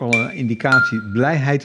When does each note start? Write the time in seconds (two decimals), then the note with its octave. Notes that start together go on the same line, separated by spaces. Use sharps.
0.13 D7
0.72 F6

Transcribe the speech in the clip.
al een indicatie. Blijheid